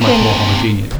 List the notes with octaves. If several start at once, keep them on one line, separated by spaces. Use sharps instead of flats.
D#2 C3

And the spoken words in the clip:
can, much more homogeneous?